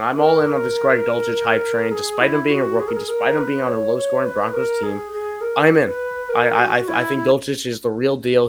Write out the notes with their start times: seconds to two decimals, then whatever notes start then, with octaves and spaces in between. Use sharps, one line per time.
0.16 A#4
1.91 G#4
2.21 E4
2.50 F#4
2.79 G#4
2.88 A#4
2.97 G#4
3.09 A#4
3.38 B4
3.66 C#5
3.96 C#5
4.24 B4
4.53 A#4
4.83 G#4
5.12 G#4
5.41 A#4
5.86 B4
6.29 A#4
6.59 F#4
6.88 E4
7.16 E4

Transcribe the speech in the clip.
I'm all in on this Greg Dulcich hype train, despite him being a rookie, despite him being on a low scoring Broncos team. I'm in. I I I think Dulcich is the real deal.